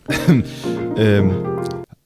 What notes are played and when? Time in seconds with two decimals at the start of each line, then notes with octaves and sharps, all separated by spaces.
0.08 C3 D#3 A#3 C#4 D#4
0.62 A#2 F3 G#3 C#4 F4
0.77 F4
0.91 D#4
1.03 G#4
1.17 F2 C3 F3 G#3 A#4
1.31 G#4
1.44 G4
1.58 F4